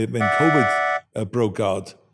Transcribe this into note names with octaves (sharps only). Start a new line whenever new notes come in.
D5 E5 F#5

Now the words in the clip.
when COVID uh, broke out.